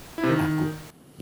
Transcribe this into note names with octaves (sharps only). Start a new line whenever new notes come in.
E4
C3
D#3